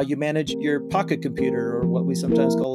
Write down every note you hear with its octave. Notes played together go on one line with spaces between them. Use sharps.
E3
A3 C4 G4 A#4
E3
A3 C4 G4 A#4
F3
A#3 E4 A#4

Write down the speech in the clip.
you manage your pocket computer or what we sometimes call